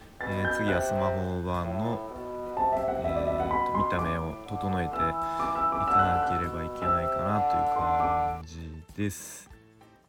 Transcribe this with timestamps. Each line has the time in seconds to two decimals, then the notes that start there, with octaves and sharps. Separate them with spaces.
0.20 B2 A6
0.45 G6
0.67 C3 F#6
1.62 A2
2.10 B2
2.56 C3 A5
2.73 E5
2.88 F#5
3.04 B2 E5
3.16 D5
3.27 E5
3.40 F#5
3.51 B5
3.75 C6
3.99 A2 D6
4.45 D3
4.93 E3 E6
5.40 D6
5.55 E6
5.72 D6
5.87 D3 E6
5.99 F#6
6.11 E6
6.23 F#6
6.35 B2
6.82 C3 E6
7.30 D3
7.76 D3 C6
8.00 D6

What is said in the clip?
えー、次はスマホ版の、えーと見た目を整えていかなければいけないかなという感じです。